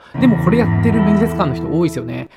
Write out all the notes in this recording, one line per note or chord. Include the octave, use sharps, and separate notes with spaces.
E2 C#3 A#3
G#2
E4 A4